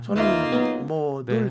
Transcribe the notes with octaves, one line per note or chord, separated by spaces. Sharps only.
A#3 D#4 F4 B4 D#5 E5
F#3 B3 G#4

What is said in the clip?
저는 뭐늘 네.